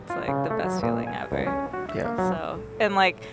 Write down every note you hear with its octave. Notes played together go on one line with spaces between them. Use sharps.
F4
C#3
A3
F#3
A#2
G#5
C#2
C#4
F#4
E5
A#3
F#3